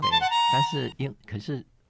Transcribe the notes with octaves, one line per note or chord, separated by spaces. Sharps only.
C6
A5
F#5
A#5